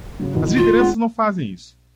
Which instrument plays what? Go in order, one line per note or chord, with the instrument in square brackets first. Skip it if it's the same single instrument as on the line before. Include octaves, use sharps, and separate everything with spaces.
[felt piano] C#3 F#3
E2 B2 D#3
[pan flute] F4
[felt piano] G#3 C4 F#5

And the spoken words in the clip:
As lideranças não fazem isso.